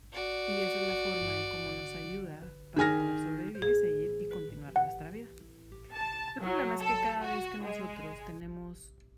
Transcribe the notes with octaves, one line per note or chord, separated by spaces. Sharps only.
F#4 D5
D#3 G#4 G#5 F6 A#6
G#4
F#5
A5
F#3
A4
F#4
G#3